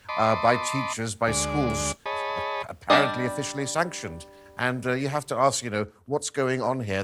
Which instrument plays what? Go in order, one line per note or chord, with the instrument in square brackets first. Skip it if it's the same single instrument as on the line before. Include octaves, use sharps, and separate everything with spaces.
[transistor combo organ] D#5 A5 B5 C6 D6
D2 G#3 D5
G#4 C#5 D#5 A5 B5
[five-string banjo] G3 D4 F#4 D5 D#5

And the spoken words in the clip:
uh, by teachers, by schools, apparently officially sanctioned. And uh, you have to ask, you know, what's going on here?